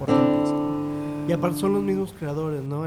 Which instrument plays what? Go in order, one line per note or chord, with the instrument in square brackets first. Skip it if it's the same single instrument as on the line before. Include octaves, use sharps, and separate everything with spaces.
[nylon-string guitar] D3 C4 D4 E4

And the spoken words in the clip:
por qué empieza. ¿no? Y aparte son los mismos creadores, ¿no?